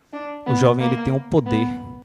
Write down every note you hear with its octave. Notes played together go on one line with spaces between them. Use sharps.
D4
B3
A#3
B3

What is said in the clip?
O jovem ele tem o poder